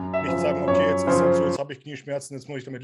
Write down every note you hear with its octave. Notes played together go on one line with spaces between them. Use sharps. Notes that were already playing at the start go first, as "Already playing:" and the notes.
Already playing: F#2
E5
C#3 F3
F#2 C#5
C#3 F3 C5